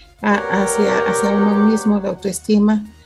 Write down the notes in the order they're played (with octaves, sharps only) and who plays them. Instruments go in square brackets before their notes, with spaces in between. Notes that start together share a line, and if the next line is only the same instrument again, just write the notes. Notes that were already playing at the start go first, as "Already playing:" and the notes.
[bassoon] G2 [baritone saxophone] F#3 [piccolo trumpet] G4 [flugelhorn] A#4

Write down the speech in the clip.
hacia, hacia uno mismo, de autoestima,